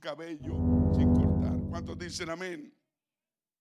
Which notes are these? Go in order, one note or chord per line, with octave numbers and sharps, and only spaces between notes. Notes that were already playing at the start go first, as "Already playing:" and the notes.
G1 E2